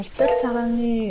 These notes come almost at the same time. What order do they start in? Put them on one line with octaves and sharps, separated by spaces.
E5 B4 A5 F5 A#4